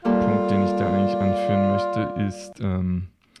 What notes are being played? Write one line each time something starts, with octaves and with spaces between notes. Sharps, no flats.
G3 A#3 F4 A4 D5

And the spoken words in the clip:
Punkt, den ich da eigentlich anführen möchte, ist, ähm,